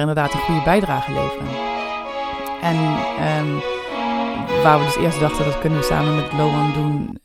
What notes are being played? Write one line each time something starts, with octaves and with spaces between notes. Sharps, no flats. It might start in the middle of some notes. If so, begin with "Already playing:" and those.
C#4 E4 G#4 B5
C#4 G#4
C#5
A#3 E4 G#4 C#5
D#5
C#4 E4 G#4 C#5
A#3 E4 G#4 E5
C#5
B3 F#4 C#5
B4
A#3 C#4 E4
B3 E4 G#4 B4
B4
A#3 D#4 F#4 C#5
C#5
B3 D#4 F#4 C#5
D#5
A#3 D#4 G#4
G#5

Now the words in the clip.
inderdaad een goede bijdrage leveren. En um, waar we dus eerst dachten, dat kunnen we samen met Loan doen.